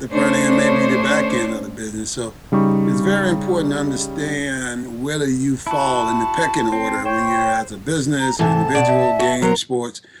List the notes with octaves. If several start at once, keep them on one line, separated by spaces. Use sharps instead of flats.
A3 C#4 D4 C5 C#5
C#3 G3 D#4 C#6
E4 F#4 A5
C4
C5 C#5 G5
A#5
G#2 C3 E3 A4 A5
B2 D5 F#5
E5
F#4
F#3 A#4 C5 A#5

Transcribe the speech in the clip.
the front end, maybe the back end of the business. So it's very important to understand whether you fall in the pecking order when you're as a business or individual, game, sports.